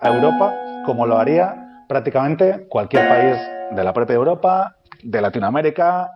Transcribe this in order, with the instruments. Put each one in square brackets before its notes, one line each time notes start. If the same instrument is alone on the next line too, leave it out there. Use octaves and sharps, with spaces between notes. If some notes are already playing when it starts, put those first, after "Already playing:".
[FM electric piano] B3 F#5 [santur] G#5
[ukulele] F4 C#5 D#5 F#5